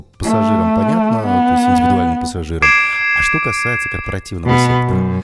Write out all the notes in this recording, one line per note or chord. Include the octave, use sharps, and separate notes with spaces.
A3
B3
D6 G#6 C7 D7 E7
B2 B3
F#2